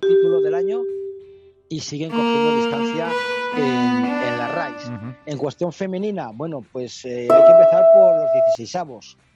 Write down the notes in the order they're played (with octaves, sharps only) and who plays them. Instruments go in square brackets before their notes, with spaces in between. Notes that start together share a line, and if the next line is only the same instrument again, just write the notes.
[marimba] G4
[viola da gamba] A#3
A#3
B4
B3
D4
[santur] E5